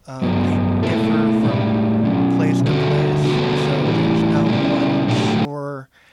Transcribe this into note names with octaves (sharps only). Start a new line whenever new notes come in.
G2 F#3 B3
B2 A3 E4 A4
A2 G3 D4
B2 F#3 C#4
D3 G3 D4 F#4 A4
D3 G3 B3 F#4 A4
A2 E3 G3
B2 G3 C#4 E4
A2 F#3 A3 D4 G4